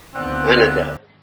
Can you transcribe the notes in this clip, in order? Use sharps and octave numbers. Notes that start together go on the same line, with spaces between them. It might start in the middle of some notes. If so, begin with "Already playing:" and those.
D2 F3 B3 C4 D#4 D5 F#6